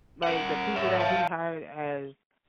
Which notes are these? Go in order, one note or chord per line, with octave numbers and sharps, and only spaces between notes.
A#4 F#5
C#5 E5
F5 A5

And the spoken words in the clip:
like the people that he hired as